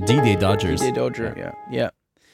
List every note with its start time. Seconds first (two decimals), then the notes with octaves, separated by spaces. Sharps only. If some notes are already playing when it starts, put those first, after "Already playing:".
Already playing: D#4 G#4
0.09 A4
0.18 G#4
0.49 A4
0.80 G#4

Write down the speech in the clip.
d-day dodgers they Dodger, yeah, yeah.